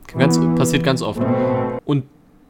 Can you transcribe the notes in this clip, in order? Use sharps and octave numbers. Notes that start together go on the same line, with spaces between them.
E3 B3
B2 A3 C4